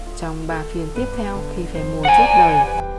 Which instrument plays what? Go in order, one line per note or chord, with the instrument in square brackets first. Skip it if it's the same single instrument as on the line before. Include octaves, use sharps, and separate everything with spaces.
[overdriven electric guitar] F#5 G#5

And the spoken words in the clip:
trong 3 phiên tiếp theo khi phe mua chốt lời.